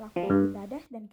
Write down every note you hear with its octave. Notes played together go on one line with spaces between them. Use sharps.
F3
G3
G2